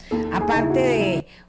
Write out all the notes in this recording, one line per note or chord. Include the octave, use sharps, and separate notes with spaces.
D#2 A4
G#4
C#3 D#4
E4
F#4
F#3 E4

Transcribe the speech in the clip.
Aparte de